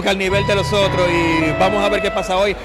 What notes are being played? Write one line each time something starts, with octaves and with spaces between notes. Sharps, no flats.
E2 A#2 D3 B5
D4 F4 C#5
E5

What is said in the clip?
que al nivel de los otros y vamos a ver qué pasa hoy.